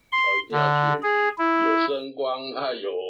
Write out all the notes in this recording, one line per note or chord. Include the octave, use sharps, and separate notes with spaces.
C6
D3
G#4
E4